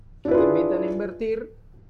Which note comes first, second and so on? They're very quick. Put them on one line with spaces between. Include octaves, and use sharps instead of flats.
D4 E4 B4 F4 G#4